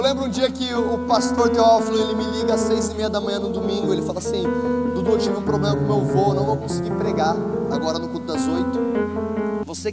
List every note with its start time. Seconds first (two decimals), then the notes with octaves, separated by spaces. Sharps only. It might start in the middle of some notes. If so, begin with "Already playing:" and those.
Already playing: F#3 B3 C4
0.35 C4
0.75 B3
1.10 C4
1.16 B3
1.37 A#3
1.58 B3
1.78 A3
1.98 B3
2.19 B3
2.39 A#3
2.52 A3
2.60 G#3
2.80 G#3
3.02 A3
3.21 A#3
3.42 A#3
3.56 A3
3.63 G#3
3.83 D#3
4.25 A#3
4.45 B3
4.65 B3
4.85 B3
5.06 A#3
5.18 G#3
5.27 G3
5.47 D3
5.68 C#3
5.88 C3
6.09 C#3
6.29 C#3
6.49 E3
6.70 F3
6.91 G3
7.04 A3
7.11 G#3
7.31 G#3
7.52 A#3
7.72 B3
8.35 C4
8.55 B3
8.75 A#3
8.95 G#3
9.16 A3
9.36 G#3